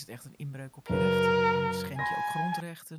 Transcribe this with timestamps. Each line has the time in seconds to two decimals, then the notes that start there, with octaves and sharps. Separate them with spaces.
0.90 F#2 C#3 A#4 B4
1.99 G#5 B5 C6 A#6